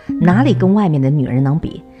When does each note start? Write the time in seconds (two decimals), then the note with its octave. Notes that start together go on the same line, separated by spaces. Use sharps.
0.09 C#4
0.20 G#3
0.32 B2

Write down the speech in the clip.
哪里跟外面的女人能比？